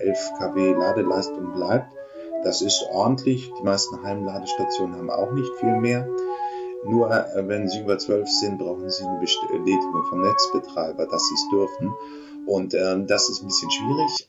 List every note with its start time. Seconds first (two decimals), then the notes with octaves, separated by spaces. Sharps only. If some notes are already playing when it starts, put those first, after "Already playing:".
0.07 D4 E5
0.30 D4 A5
0.53 C#5 C#6
0.76 A4 B5
0.99 D4 B5
1.10 A5
1.22 D4
1.44 C#4 B5
1.60 B5
1.68 C#5 A5
1.90 G#4 C#5
2.14 E4 D5
2.31 E5
2.36 C#4
2.43 C#5
2.48 D5
2.60 C#5
2.65 E5
2.78 G#5
2.83 F#4 F#5
3.06 B4
3.28 F#4
3.51 B4 A5
3.68 B5
3.75 F#4
3.85 B5
3.97 B4
4.03 A5
4.20 F#4 A5
4.29 G#5
4.38 F#5
4.43 B4 G#5
4.65 F#4
4.88 B4
5.11 F#4
5.35 B4
5.57 F#4 F#5
5.81 B4
6.04 F#4
6.26 B4 G#5
6.50 F#4
6.73 B4
6.87 A5
6.94 D4 G#5
7.18 D4 D5
7.41 C#5 D5
7.53 E5
7.63 A4 F#5
7.87 D4
8.10 D4
8.22 F#5
8.32 F#4 G#5
8.56 F#4
8.79 C#5
9.02 A4 G#5
9.25 F#4
9.35 A5
9.47 F#4
9.70 C#4 A5
9.93 C#4 C#6
10.16 C#5 C#6
10.39 F#4
10.62 C#4
10.85 C#4
11.08 D4 C#6
11.21 B5
11.31 D4 A5
11.48 B5
11.54 C#5
11.76 A4
12.00 D4
12.23 D4
12.46 C#4
12.68 C#4
12.91 B4
13.14 F#4 C#6
13.36 C#4
13.49 C#6
13.60 C#4
13.66 B5
13.82 F#4 A5
13.90 B5
13.98 A5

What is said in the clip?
11 kW Ladeleistung bleibt. Das ist ordentlich. Die meisten Heimladestationen haben auch nicht viel mehr. Nur äh, wenn sie über 12 sind, brauchen sie eine Bestätigung vom Netzbetreiber, dass sie es dürfen. Und ähm, das ist ein bisschen schwierig.